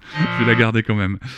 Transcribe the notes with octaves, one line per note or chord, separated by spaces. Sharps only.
A#2 F3 D#5